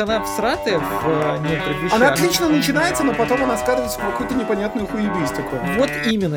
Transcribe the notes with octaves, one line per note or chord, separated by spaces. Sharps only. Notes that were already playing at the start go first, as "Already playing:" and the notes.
G2
G2
F#2
G2
A#2
C#3
B2
D3
F#3
E3
F#3
F#3
E3
E3
D3
B2
C#3
D3
D3
C#3
B2
A#2
A#2
G2
F#2
F#2
G2
B2
G2
G2
A#2
C#3
D3